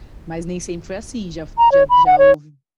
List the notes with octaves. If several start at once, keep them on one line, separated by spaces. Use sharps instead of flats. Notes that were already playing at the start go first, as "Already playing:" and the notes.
A#5
C#5
B5
F#5
C#5